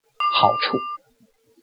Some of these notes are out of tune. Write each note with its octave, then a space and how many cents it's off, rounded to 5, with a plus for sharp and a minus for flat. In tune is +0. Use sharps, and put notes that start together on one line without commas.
D6 +25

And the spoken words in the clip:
好处。